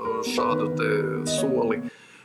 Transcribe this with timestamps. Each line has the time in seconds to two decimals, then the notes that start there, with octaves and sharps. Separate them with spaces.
0.05 G3 A#4
0.26 B3
0.38 B4
0.49 D#3
0.71 D#3
0.94 G3
1.16 B3
1.27 D#5
1.38 A#3 C#5
1.61 B2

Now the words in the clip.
šādu soli,